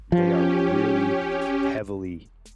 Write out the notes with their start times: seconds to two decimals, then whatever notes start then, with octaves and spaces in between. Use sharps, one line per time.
0.12 F3 C#4 G4